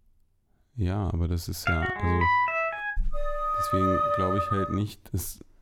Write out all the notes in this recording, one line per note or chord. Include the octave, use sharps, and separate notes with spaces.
F5
F#4
G#3
B5
E5
G#5
D5 D#6